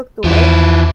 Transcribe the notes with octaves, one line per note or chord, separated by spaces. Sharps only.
E2 F3 E4